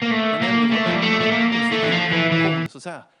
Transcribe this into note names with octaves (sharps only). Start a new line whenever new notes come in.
A#3
A3
A#3
A3
F3
G3
A3
A3
A#3
A#3
A3
E3
F3
E3
E3